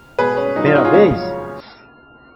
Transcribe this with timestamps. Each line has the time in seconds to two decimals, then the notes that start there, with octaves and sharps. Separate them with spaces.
0.19 B2 G#3 G#4 B4
0.37 C#4
0.56 A#2 F#3 D#4
0.65 C#4 F4
0.76 D#4 F#4
0.84 F4 G#4
0.93 F#2 C#3 F3 G#3 C#5 F5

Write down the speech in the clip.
primeira vez,